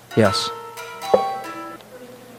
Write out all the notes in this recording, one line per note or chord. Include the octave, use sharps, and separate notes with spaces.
D4 F#4 F5
A4 A#4 C6 E6
A#4 E5 B5
E5 G5 A#5 C#6
E4 D5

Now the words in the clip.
Yes.